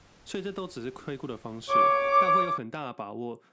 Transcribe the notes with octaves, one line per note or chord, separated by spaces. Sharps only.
C#5 D6